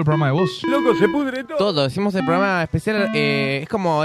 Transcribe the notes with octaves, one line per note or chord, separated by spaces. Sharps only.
E4
F#4
E4
C4
A3